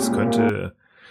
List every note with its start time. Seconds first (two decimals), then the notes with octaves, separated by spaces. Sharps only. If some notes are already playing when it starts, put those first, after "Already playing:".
Already playing: C2 A#2 G#3 C#4 G4
0.14 A#3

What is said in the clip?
Es könnte